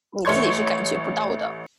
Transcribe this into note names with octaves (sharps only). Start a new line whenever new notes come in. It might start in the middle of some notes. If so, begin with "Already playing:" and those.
A1 A3 C#5 C6 C#6 G#6